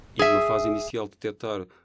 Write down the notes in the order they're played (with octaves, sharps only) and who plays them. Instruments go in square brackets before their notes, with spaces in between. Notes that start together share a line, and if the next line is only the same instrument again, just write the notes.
[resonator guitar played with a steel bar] G#4 E5